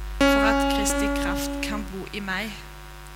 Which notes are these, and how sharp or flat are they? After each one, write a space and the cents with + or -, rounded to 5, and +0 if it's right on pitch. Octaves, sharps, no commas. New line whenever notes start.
C#4 +0
C#4 +30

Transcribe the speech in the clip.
for at Kristi kraft kan bo i meg.